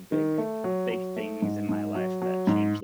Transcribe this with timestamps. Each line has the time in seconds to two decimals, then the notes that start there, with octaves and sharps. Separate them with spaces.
0.12 D#3
0.38 A3
0.64 F#3
0.91 F#3
1.16 A3
1.42 G#2
1.69 G#2
1.95 F#3
2.22 F#3
2.47 G#2